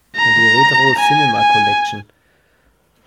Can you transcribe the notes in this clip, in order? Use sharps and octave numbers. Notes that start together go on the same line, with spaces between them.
A#5
G#5
G#5